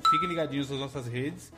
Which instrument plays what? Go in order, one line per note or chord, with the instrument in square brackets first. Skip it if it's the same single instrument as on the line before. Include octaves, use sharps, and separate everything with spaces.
[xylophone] E6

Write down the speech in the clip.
fiquem ligadinhos nas nossas redes